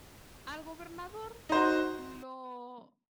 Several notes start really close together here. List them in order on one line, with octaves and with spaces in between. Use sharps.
D#4 C5 F#4